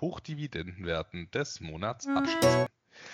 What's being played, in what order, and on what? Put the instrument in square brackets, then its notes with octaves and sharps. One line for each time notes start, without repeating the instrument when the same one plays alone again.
[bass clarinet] C#4
E4
[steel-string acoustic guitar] B2 C#5